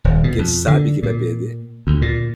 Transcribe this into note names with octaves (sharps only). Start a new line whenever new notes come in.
D#1
B2
F2
D3
A#2
D2
A#2